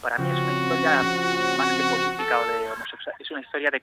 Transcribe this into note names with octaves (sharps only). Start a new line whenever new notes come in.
C#3 F3 C4 F#4
A4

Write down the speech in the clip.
Para mí es una historia más que política o de homosexual, es una historia de